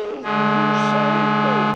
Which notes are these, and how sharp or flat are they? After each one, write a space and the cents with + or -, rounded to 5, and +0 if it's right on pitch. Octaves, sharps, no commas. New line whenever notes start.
D3 +0 G#3 +35 G#4 +0